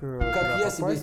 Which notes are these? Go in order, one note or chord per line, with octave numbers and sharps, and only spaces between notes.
E4 F5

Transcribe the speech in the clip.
э, Как я, себе,